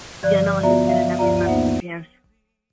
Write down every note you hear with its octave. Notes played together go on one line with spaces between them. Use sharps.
G2 D3 F3 D5 F#6
B3 F4 F#4 D5 E5 A#5
E5 F5
D2 G2 F4 D5 A#5
A#3 B3 D#4 C5 E5 F#5